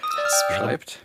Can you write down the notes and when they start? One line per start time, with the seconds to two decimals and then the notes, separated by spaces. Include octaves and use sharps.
0.03 D#6
0.11 E6
0.18 D5
0.25 F6
0.33 G5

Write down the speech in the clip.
Das wäre, schreibt.